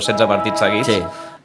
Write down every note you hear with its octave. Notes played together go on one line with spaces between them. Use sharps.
E4 D#5 G#5 E6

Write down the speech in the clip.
16 partits seguits, Sí.